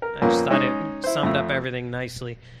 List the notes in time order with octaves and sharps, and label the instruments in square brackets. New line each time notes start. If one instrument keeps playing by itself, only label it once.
[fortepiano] A#4
F2 A#2 A#3 B3 C#4
G#3 C#4 D#4 G#4
E4 C5
F2 A3